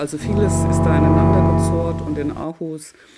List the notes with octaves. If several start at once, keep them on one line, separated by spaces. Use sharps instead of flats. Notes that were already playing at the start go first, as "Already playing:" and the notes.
F#1 E3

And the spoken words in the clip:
Also vieles ist da ineinander gezorrt und in Aarhus